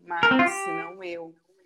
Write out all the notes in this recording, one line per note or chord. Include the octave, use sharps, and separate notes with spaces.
A#4
C4
F4
G4